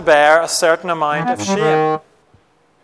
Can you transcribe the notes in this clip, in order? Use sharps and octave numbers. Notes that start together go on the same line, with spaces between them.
E3
B3
G#2
G3
D#3